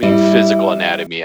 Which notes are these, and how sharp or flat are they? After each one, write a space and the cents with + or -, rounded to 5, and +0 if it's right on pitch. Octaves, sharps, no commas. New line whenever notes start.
G3 -5 E4 +0 D#5 -40